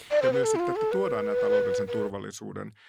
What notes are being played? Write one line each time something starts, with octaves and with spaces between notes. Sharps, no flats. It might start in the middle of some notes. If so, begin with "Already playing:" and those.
D5
C5
B4
A4
E4
F4
A4
B4
B4